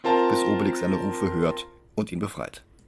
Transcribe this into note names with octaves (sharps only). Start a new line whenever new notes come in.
C4 F4 A#4 A5 A#5